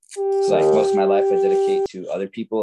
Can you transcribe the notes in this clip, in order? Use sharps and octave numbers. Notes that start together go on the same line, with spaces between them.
G4
D#2 D#3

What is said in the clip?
because like most of my life I dedicate to other people.